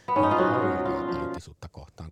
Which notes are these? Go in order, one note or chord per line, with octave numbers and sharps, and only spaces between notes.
B3
G#2 C#4
D#4
F4
F#3 F#4
F#3
A#2 F4
F3